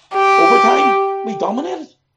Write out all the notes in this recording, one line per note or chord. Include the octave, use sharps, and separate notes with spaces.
G4